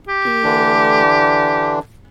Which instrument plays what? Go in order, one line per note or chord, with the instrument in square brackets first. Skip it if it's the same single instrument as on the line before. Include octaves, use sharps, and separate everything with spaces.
[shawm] G4
[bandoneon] D3 E3 D4